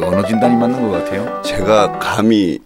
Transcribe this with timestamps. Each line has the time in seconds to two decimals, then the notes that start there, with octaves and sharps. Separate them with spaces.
0.02 C#5
0.13 D5
0.23 E5
0.33 F#5
0.43 E3 G4 G5
0.61 B3
0.78 D4
0.94 D4
1.11 B3
1.27 G3
1.44 D4
1.61 E3
1.77 E3 F#4 F#5
1.94 G3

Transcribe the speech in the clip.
어느 진단이 맞는 것 같아요? 제가 감히